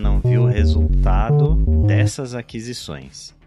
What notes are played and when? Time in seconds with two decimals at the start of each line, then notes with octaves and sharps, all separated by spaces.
0.03 G1
0.24 B2
0.58 D#2
0.75 D#2
0.89 F#1
1.29 D3
1.49 G#1
1.67 D#2
1.83 G#2